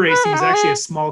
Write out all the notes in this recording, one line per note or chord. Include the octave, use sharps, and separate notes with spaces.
B4
G#4
D#4
F#4
G#4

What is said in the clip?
racing is actually a small